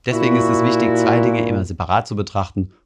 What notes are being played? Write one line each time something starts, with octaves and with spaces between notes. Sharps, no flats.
A#2 E4 F#4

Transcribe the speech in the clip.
Deswegen ist es wichtig, zwei Dinge immer separat zu betrachten.